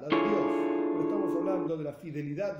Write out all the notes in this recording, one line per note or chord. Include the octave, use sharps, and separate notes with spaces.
D4 E4 F4 G#4 A4 C#5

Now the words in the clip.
la de Dios. Pero estamos hablando de la fidelidad